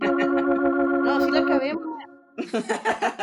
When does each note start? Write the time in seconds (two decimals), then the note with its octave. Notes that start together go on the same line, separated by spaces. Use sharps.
0.01 C#4 F4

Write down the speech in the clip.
no, sí la acabé,